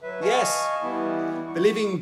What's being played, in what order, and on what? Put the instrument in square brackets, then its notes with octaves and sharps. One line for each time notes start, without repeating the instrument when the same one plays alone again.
[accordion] F#3 B4 E5
D#5 F5 G#5 A5 C#6
E3 G3 B3 E4
C#6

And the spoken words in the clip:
Yes, believe in